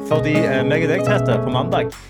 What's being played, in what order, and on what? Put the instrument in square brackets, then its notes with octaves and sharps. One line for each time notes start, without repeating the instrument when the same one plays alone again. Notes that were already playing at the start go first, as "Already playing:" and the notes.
Already playing: [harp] G#3 C#4
B2 D#5
G#3 C#4 D#5
B2
G#3 C#4
D#5
B2 E5
A3 C#4
B2
A3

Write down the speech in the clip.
Fordi eh, meg og deg, Tete, på mandag